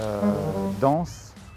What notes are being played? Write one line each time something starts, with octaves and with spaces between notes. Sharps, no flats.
G#3
D3
D#3
G3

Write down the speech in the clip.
danse,